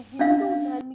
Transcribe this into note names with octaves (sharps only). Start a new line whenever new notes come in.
C#4 D4 F5